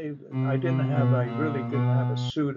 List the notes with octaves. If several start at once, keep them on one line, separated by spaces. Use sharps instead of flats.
C3
C3
B2
A#2
B2